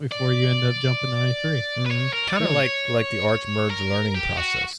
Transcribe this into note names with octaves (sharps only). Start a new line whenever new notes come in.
D5
B4
C#5
A#4
D5
C#5
A#4
G4
F#4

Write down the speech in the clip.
before you end up jumping to i3. Mm-hmm. Kind of Really? like like the Arch merge learning process